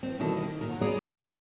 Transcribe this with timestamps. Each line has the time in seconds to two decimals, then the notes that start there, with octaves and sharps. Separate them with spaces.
0.03 C4
0.20 B2 D#3 E3 G3 A4
0.37 D#3
0.61 A#2 A#4
0.81 B3 G#4 C#5 D5 A#5